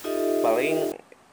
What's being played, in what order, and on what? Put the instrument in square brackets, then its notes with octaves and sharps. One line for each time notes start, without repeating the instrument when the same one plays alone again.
[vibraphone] D#4 F4 G4 A4 D#5 E5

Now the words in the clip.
Paling